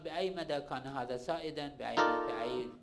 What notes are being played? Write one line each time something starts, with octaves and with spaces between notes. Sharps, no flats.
D#4 F4 A4 A#4 D5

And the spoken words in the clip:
بأي مدى كان هذا سائدا؟ بأي في أي